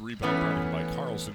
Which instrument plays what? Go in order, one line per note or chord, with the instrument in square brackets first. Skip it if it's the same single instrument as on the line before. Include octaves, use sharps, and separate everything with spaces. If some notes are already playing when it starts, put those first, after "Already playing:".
[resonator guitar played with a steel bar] E3 A3 B3 C#4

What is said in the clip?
Rebound brought in by Carlson.